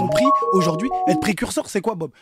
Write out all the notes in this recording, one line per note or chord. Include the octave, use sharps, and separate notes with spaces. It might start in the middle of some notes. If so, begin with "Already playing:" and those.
Already playing: G#5
D#5
C#6
A#4
D#5
F#4
F#5
D#4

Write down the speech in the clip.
compris aujourd'hui, être précurseur, c'est quoi, Bob?